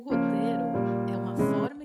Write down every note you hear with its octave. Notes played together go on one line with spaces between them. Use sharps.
C#3 F3 A#3 C#4 F4
A#2 G3 A#3
C3 E3 G#3 C#4 E4